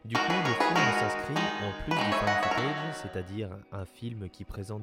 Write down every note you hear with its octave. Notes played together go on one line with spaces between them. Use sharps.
D#3 G#3 D#4 F#4 A#4
G#4 B4
A#4 C#5
G#4 B4
D#3 G#3 D#4 F#4 A#4
D#3 G#3 D#4
B4
D#3 G#3 D#4
C#5 E5
D#5 F#5
C#5 E5
A#4
D#3 F#3